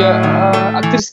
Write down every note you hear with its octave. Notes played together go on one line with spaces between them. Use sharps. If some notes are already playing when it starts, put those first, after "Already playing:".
Already playing: A2 F#3
D#3
A3
E3